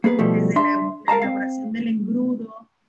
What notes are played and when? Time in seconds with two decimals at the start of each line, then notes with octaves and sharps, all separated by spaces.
0.04 A#3 B3 G#4 B4
0.19 B2 F3 G3 A3
0.56 D4 E5 C6
1.08 A#4 F5 A5 A#5
1.22 C4 F5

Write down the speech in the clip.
desde la, elaboración del engrudo,